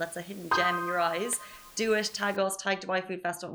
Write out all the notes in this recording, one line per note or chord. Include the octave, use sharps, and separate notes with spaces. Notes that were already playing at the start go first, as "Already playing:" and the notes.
C6 D#6 G6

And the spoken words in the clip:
that's a hidden gem in your eyes, do it. Tag us, tag Dubai Food Festival.